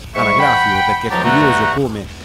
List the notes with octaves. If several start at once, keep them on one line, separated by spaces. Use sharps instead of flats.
G#2 G3 E5 C#6
F#5 G5 B5
C#2 F3 F#3 G4 A5 A#5
G2 D3 A3 F#4 F#5 A#5